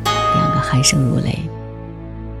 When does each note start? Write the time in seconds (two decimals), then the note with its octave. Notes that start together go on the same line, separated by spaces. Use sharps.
0.05 F#4 G#4 C#5 D#5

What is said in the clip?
两个鼾声如雷。